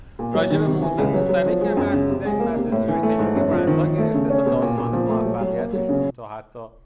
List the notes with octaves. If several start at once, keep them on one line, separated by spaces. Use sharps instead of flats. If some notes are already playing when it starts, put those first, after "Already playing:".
A#2
F#3
D#3
C3
E3
C#2
F#3
F#3
F3
G#3
F#2
C#3
C3
G#3
A#3
C3
A2
E3
A3
G#2
F#2
F3
D#3
D#3
A3
C#3
C#4
B2
A#2
A#2
F3
A3
F#3
F#3
A#3
F#3
C#3